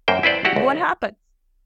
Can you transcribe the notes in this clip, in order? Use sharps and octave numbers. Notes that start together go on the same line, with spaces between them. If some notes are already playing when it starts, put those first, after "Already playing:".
F#2 A#3 C5 G5
E4 B4 C5 D5
E4 F#4 G4 F#5
C#2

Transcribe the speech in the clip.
what happens?